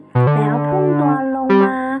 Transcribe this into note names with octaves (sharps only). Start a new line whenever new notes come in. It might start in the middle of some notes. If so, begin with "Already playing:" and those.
B2
D3
G3